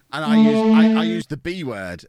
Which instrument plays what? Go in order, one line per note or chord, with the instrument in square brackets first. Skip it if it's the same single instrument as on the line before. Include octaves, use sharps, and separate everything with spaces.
[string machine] A3